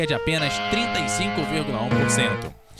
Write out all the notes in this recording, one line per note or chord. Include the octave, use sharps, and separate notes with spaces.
A#4
G#3 C5 F5
A#2 B4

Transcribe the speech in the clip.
é de apenas 35,1%.